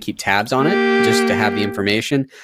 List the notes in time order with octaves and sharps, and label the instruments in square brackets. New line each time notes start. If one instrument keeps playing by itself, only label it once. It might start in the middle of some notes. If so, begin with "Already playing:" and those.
[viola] A#3 G4